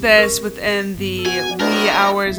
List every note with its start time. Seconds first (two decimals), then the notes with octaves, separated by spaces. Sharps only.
0.18 A#4 C#6
1.26 F#4 G#5
1.60 D#2 A2 D4 A#4 B4 D5